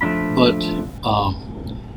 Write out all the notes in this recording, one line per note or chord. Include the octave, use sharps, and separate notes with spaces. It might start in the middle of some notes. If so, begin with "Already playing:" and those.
F3 A3 D4 F4 B5